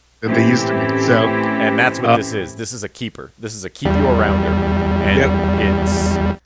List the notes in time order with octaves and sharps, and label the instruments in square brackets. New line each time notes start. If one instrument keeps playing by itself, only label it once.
[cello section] A2 E3 C4 C#4 E4 G4
[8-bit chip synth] E2 G3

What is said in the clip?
than they used to be. So And that's Uh, what this is. This is a keeper. This is a keep you arounder. And it's